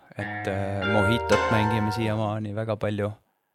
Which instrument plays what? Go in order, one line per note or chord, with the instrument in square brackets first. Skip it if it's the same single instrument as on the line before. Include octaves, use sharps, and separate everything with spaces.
[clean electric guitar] G#2
[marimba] E2 G4 D5 [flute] A#4 [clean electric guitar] F5
[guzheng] C5 F#5 A5
[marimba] B4 A#5